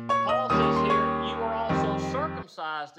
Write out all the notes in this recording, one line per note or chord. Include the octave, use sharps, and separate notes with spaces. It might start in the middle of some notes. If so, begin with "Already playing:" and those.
Already playing: A#2
C#5 C#6
D#5 D#6
D#2 D#3 G3 A#3 C#4 D#6
C#6
C6
C#5 C#6
F2 D#3 G3 C4